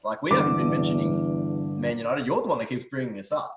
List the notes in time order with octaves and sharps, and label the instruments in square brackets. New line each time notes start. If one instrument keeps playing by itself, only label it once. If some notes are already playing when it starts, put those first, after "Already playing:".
[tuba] E2 [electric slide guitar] G2 D3 [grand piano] D6